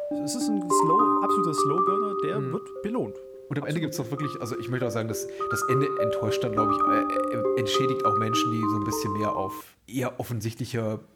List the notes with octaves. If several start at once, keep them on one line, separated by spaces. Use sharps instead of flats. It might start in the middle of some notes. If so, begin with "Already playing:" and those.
Already playing: D5
D4
D4
G4 C6
A#5
C6
D4 D#6
G4 D#6
G4 D6
D6
G4 D#6
G4
G4
C5
G4
G4
C5
F4
D#6
F4 D6
F4
D5
G4
G4 D#6
F6
D#6
G4
D5
G4
D4 D#6
D6
D#6
D4
C5
G4
G4 D#6
G4 D#6
D#4 D#6
D#4 C6
A4 A#5
C6
A4 C6
A#5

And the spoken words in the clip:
es ist ein slow, absoluter Slowburner, der mhm. wird belohnt. Und am Absolut. Ende gibt es doch wirklich, also ich möchte auch sagen, dass das Ende enttäuscht dann, glaube ich, äh, äh, entschädigt auch Menschen, die so ein bisschen mehr auf eher offensichtliche